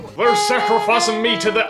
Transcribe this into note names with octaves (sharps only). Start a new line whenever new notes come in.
G#4
G#4
F4
E4